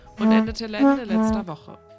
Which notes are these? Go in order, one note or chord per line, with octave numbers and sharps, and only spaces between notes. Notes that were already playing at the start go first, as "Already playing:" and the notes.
A3
C#4
A3